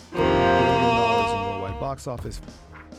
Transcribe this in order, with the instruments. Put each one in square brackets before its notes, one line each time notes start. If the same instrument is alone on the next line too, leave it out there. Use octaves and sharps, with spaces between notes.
[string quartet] F2 C3 F3 A#3